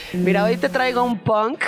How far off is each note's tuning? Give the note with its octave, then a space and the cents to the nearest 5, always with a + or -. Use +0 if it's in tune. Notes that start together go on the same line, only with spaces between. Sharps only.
F3 +45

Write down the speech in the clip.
Mira, hoy te traigo un punk